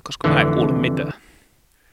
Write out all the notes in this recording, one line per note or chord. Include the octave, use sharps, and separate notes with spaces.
F1 D3 E3
F2 C3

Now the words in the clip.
koska mä en kuule mitään.